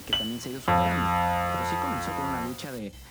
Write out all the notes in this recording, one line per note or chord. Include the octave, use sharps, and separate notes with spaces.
F#7
F2